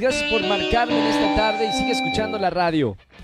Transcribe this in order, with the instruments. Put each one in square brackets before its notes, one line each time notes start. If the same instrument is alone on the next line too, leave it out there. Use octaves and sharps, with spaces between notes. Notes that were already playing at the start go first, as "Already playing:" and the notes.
[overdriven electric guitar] D4
[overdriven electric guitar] D#4 [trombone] F#4
[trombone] D4 [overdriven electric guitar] D#4 B4
[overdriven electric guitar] G5
[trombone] C4
F#2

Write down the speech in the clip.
Gracias por marcarme en esta tarde y sigue escuchando la radio.